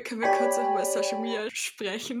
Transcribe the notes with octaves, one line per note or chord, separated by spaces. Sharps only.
G4 C#5 D5 G5 G#5 B5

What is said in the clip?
können wir kurz noch über Social Media sprechen?